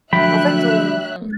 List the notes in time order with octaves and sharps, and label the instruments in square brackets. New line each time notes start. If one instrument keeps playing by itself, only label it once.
[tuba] D2 [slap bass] F3 F#3 [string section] E5 F#6 [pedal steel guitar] G5 B5